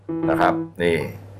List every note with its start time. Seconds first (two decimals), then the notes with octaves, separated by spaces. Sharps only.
0.09 E3
0.23 E3
0.39 E3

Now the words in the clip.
นะครับ นี่